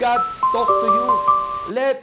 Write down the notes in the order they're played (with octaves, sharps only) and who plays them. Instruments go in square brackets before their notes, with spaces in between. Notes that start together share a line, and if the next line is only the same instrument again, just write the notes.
[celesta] E6
C6
G4 D5 D6
D6
C6
D6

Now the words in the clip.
God talk to you. Let